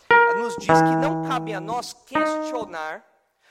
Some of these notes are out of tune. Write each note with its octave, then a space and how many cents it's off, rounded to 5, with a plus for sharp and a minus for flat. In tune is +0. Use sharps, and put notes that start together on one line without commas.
A#4 +15
E3 -35
D#4 -10